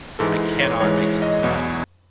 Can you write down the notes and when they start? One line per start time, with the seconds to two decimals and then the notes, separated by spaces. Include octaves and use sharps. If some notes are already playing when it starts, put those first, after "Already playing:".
0.19 G#2 E3 G#3 A4
0.60 C#5
0.80 G#2 E3 G#3 C#5
1.02 C#5
1.22 D#5
1.43 E2 B2 F#3